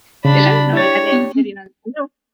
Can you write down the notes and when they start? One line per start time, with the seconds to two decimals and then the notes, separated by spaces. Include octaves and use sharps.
0.25 C#3 D4 B5
0.73 E4 G4 C#5 A6